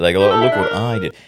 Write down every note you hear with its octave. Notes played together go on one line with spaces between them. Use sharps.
G4
A4
E4
D4
A#4